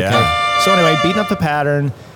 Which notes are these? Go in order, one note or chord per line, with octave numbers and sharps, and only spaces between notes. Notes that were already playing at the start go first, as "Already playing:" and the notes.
D5 F5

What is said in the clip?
Yeah. So anyway, beating up the pattern,